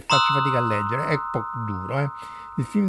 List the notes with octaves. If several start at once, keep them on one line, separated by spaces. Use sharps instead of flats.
A#5 C6 D#6 E6 F#6